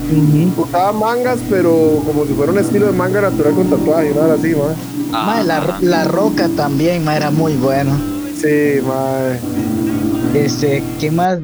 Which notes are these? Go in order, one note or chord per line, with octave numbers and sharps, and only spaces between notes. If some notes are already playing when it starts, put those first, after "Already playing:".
Already playing: B2 D3
D3
A2 C#3
G2 B2
A2
G2 B2
A2 C#3
A2
G2
A2
G2 B2
A2 C#3
G2 B2
A2 C#3
D3 F#3
D3 F#3
E3 G3
D3 F#3
C#3 E3
B2 D3
C#3 E3
D3
C#3 E3
D3 F#3
D3
E3
F#3
E3 G3
D3
C#3 E3
A2 C#3
D3 F#3
A2
G2
G2
A2
G2
E3
D3
C#3
B2
A2
G2 B2
A2 C#3
A2
A2
G2
A2
A2 C#3
B2 D3
C#3 E3